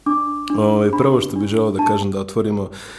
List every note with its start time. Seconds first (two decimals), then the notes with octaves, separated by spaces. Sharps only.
0.06 D4 D6
0.50 D4
0.93 D4 B5
1.36 D4
1.78 D4 A5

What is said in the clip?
Ovaj, prvo što bih želeo da kažem da otvorimo,